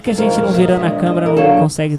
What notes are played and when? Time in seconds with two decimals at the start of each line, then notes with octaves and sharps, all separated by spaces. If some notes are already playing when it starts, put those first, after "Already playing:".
0.06 A4
0.18 F2 C3 D#3 G#3 C4 A#4
0.47 F5
0.54 E5
0.62 D#5
0.69 E5
0.77 G2 D#3 G#3 D#5
1.06 D#5
1.26 A#4
1.36 D3 F#3 A#3 D4 A4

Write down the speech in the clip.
que a gente não virando a câmera não consegue